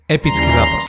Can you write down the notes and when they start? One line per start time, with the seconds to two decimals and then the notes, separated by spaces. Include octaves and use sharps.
0.23 D#2 C#3 E3 G3 A#5 C6